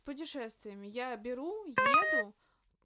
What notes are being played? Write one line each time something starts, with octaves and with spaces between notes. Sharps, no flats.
C5
C#5
D#6
D#5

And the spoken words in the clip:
путешествиями. Я беру, еду,